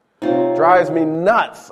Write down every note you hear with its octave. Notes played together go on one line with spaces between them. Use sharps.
C3 D#4 F4 C5 C#5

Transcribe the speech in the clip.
Drives me nuts.